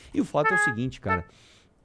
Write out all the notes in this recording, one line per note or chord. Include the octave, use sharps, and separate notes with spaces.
A4
G#4
A4